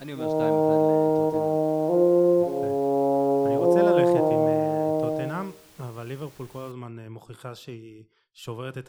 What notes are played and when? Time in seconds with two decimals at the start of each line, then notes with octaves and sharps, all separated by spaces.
0.18 D#3
1.32 D#3
1.89 F3
2.45 C#3
3.60 F3
4.17 D#3